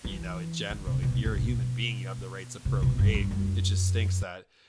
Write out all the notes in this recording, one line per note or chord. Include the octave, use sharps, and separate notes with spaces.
E3
D3
C3
B2
A2
B2
C3
B2
G2
G2
F#2